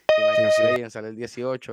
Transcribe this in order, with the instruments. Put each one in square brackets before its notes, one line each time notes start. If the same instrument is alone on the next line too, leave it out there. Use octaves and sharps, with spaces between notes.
[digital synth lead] D#5